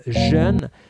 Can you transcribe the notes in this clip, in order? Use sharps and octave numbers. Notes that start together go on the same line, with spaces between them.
E2 B2 F#3 A#3